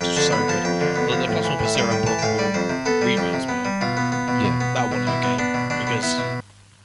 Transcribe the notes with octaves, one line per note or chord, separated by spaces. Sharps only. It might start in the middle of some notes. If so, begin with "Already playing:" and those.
F2 G5
D3 A5
B3 B5
F3 A5
F2 G5
D3
B3
F3
A2
E3
A2
E5
G3 F5
A2 G5
E3 A5
G5
A2 F5
G3 D5
F2 C5
C3
B3 A4
G3
F2 G4
C3
B3
G3
B2 F4
B3
B3
B2
B2
B3
B3
B2
B2 E4
B3
B3 D4
B2
B2 D4
B3
B3 E4
B2